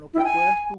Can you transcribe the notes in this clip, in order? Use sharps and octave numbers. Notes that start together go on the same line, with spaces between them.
E4
G5
G#5